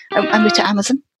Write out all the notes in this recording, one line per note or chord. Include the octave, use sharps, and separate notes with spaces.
G4
D#4
F4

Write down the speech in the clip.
um, I moved to Amazon.